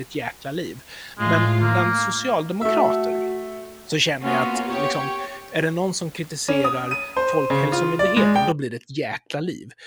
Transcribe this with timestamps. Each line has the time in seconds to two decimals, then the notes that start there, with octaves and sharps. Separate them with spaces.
1.19 A2 G#3 F4
1.62 A#3
2.61 A3 F#4 E5
4.24 A#3 B3 C#4 F4 F#4
4.69 G4 C#5
6.48 C#4
6.64 D#6
6.91 D#7
7.17 C5
7.50 C#3
7.72 F4
7.99 D5
8.17 G#3
8.35 G5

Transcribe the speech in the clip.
det ett jäkla liv. Men bland socialdemokrater så känner jag att liksom, är det någon som kritiserar Folkhälsomyndigheten, då blir det ett jäkla liv.